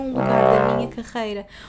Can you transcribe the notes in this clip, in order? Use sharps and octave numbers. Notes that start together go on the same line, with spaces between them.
C2